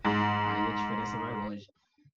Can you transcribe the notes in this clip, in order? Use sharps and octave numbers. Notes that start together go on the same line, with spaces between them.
G#2